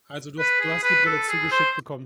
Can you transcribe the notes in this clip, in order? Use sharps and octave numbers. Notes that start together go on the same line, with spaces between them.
B4
G#4
B4
A4
G#4
C5